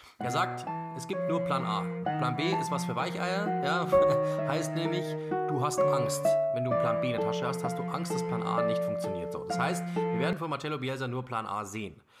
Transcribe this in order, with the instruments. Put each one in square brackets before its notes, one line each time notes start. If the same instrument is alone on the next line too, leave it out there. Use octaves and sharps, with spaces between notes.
[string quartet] B2 [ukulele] F#5
[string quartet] E3 [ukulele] A5
[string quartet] F3 [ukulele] C#5
[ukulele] A#4
[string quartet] D#3 [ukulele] F#5
[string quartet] E3
[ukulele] A5
[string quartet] F3
[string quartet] F3 [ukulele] A#4
[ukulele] F#4
[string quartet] D#3 [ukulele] C#5
[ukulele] E5
A#4
F#4
[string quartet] D3 [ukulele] C#5
[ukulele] E5
[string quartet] E3 [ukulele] D5
[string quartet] F3 [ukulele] A4
[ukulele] F5
A4
D5
A4
[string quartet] F3 [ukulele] F5
[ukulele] A4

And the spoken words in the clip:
Er sagt, es gibt nur Plan A. Plan B ist was für Weicheier, ja, heißt nämlich, du hast Angst. Wenn du einen Plan B in der Tasche hast, hast du Angst, dass Plan A nicht funktioniert. So, das heißt, wir werden von Marcello Bielsa nur Plan A sehen.